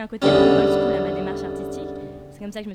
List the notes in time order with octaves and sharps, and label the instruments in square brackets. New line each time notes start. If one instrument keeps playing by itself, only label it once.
[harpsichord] E2 G#2 D3 G3 C#4